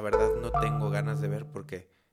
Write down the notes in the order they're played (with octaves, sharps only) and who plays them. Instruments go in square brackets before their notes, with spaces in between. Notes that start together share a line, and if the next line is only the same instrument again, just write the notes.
[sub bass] G#1 [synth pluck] A4 B4
[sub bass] D3 [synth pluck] F5 D6 E6